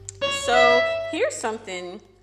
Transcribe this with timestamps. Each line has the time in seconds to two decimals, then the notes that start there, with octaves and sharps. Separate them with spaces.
0.22 C#5
0.54 E5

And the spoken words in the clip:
So here's something